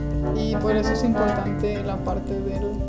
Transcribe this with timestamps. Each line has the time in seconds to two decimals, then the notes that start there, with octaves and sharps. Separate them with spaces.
0.22 B2 D3
0.52 G#3 B3
0.67 A3 C4
0.83 A3 C4
1.13 G#3 B3